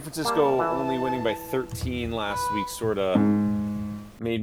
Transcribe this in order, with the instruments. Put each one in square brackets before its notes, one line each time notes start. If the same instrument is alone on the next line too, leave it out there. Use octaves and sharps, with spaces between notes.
[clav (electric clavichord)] G3 A#3 [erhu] A5
[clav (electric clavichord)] E3
[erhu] B4
[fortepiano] G#2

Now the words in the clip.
Francisco only winning by 13 last week sort of made